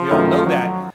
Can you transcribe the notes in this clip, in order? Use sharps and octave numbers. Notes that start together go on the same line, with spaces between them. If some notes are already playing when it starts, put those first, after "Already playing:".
Already playing: F3
F#2 D#3 F#3 A3
F#3